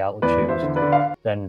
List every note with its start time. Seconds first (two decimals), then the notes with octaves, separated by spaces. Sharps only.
0.22 E2 B4 D5
0.42 E2
0.49 C5 E5
0.63 D3
0.76 B4 D5
0.82 D3
0.92 F5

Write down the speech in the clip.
altitude, then